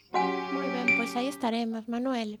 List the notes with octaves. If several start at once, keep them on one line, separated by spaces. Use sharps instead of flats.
F#3 C#4 F#4 G4 F#5 G#5
D7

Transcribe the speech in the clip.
Moi ben, pois aí estaremos, Manuel.